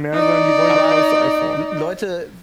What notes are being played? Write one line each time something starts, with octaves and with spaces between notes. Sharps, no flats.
D#4 D5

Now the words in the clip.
mehr, sondern die wollen Aber- das neueste iPhone. Leute,